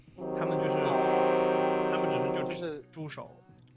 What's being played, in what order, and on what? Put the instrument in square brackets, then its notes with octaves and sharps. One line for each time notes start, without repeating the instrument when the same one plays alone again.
[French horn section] D#3 F#3 C4 G4 C5